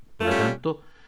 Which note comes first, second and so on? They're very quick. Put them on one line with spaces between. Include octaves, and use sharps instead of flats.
A3 F4 C#4 G3